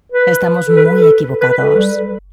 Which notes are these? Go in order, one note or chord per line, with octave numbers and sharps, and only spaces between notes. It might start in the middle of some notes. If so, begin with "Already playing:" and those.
B4
A4
B4
A4
B4
B4
A4
G3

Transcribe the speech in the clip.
estamos muy equivocados.